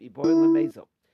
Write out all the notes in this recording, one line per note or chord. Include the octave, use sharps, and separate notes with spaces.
E4